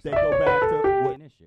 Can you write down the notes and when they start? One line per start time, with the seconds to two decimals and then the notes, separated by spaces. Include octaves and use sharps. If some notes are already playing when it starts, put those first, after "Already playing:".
0.12 E5
0.16 D5
0.32 C#5
0.47 B4
0.62 A4
0.84 G4